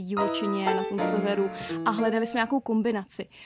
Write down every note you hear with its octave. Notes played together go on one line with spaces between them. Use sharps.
E4 B4 D#5 A#5 D#6
G4 A4 A5
F#3 A3 D4 F4 A#4 D#5
E3
A#3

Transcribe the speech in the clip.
divočině na tom severu a hledali jsme nějakou kombinaci